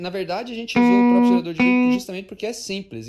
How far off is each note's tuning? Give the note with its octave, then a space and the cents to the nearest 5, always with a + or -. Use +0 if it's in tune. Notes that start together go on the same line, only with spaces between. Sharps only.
B3 -35
B3 +15